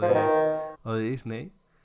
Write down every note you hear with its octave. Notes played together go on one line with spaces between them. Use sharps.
F3
B2
D#3